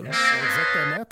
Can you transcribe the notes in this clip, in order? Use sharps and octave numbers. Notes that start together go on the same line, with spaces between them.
A#3 C4
B4 C#5 D#5 F5 A5 C6